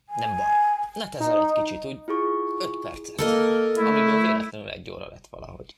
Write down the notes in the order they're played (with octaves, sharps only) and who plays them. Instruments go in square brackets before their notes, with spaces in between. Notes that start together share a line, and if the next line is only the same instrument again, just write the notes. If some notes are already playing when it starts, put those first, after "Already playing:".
[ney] G#5
[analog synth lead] D#4
[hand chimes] E4 F4 G#4 C#6
[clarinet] A#3 [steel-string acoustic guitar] A4 A#4 D#5
[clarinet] A3 [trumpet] E4